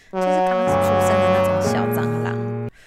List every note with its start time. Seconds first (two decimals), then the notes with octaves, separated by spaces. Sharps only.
0.15 F#3
0.67 G1 D2
1.64 A#2 G#3